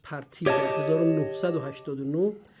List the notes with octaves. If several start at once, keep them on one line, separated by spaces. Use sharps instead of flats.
G4 C#5 D#5 E5 A5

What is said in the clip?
پرتی در 1989